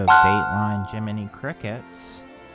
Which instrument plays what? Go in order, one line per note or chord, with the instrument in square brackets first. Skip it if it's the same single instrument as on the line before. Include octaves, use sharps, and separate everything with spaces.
[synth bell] F#5 A5 C6 F6 F#6